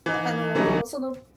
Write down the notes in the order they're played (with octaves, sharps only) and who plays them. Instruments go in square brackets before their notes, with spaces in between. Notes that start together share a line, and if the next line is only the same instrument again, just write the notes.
[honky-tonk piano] E3 D#4
D3 E3 F#3 G3 C#4 D#4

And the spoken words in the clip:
あのその